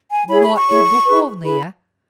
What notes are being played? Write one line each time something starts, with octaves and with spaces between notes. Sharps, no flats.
G#5
E4 G#4 C#5 B5
B5
C#6
E4 G#4 C#5
E4 G#4 B4
E4 G#4 B4 B5